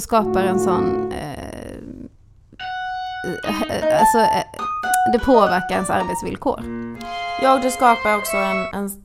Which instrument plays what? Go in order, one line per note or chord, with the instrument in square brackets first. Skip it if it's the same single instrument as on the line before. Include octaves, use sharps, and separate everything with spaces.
[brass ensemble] A2 D3 F4 F#4
[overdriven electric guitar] F#5
D#4
[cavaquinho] D#4
A5
D#6
F#5
B4
D#5
F#5
D5
A#5
[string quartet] A#2
G#4 F5 C6
C5 C6
E5 C#6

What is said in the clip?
skapar en sån alltså, det påverkar ens arbetsvillkor. Ja, och det skapar också en, en